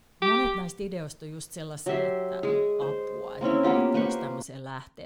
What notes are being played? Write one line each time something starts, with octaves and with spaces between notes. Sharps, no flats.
G4
F#3 G4 E5 C6
G#3 G#4
C5
A#3 C4 C#4 E4
A#3 B3 F4 G4
A#3 B4 C5 C#6